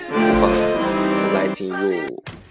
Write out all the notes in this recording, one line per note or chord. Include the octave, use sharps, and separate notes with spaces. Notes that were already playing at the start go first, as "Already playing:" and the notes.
D3 F3 A3 D5
D#5
E3 G3 C4 D#4
D5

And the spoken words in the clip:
不放完了。我们来进入